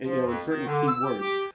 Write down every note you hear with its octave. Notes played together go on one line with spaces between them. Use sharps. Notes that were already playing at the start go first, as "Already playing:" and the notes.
F3
F2
D#3
D3
E6
G4
G4